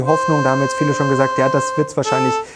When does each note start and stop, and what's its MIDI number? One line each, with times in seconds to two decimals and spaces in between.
0.04 1.94 72
2.05 2.39 69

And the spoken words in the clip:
Hoffnung. Da haben jetzt viele schon gesagt, ja, das wird es wahrscheinlich